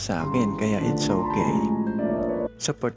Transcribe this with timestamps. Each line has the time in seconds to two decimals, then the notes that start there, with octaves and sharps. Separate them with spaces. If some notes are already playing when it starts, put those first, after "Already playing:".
0.19 C#3 E3 G3 A#5 C6
0.79 D3 F3 A3 D4
1.09 A#5 C6
1.24 A5 B5
1.39 A2 F3 G#3 C#4 G#5 A#5
1.99 F3 A#3 D4 D5 E5
2.09 C#5 D#5
2.19 C5 D5
2.29 B4 C#5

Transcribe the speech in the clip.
sa akin kaya it's okay. Support